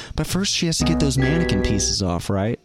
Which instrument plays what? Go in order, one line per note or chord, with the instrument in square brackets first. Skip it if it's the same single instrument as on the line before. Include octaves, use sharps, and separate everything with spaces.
[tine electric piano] C2 D#5 G#5 [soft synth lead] B3
[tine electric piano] B1 G4 G#6 [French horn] B2 [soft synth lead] B6